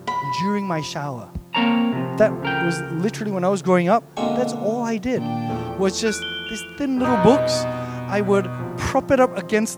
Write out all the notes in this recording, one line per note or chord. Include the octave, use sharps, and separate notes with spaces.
B5
A#3 C4 A#4 C#5 A5 A#5
C3 F3
C#3 A#4 G5
B2 D3 G#3 A#3 C4 C#6
A#2 D#3 D4 G5
F#6 D7
G7
F7
B2 D#4